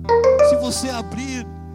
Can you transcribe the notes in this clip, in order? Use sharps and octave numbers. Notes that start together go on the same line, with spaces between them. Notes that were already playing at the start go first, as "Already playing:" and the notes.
A#4
C5
D5